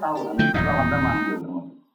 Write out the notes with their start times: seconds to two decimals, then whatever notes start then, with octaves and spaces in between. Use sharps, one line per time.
0.15 D4 G4 A#4
0.39 D3 F3 A3 E4 G5
0.54 D#1 E2 A2 F#3 D#4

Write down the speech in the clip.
tahu kan, tapi alhamdulillah mandi ya, teman.